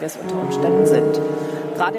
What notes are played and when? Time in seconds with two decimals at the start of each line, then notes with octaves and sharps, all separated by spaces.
0.24 F#3
0.42 C#3
0.58 D3
0.76 D#3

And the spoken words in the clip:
wir es unter Umständen sind. Gerade